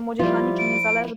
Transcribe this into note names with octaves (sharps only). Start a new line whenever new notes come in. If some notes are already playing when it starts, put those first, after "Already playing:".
F3 G3 E4 F4
D7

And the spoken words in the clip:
młodzieży na niczym nie zależy,